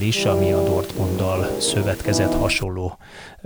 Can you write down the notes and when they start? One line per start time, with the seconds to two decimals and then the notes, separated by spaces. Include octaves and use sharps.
0.15 C#3 E3 G3
0.91 G#1 F#2
1.32 G#1 C#2 G#2 D#3 G3
1.63 G#1 E2 C3 A#4
2.03 B2 E3 B3 D#4